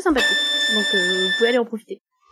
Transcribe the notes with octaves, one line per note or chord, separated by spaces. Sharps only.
A6